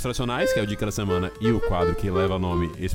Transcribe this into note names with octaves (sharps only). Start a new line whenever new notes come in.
C5
A4
A4
A#4
A4
G4
F4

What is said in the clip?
tradicionais, que é o Dica da Semana e o quadro que leva nome esse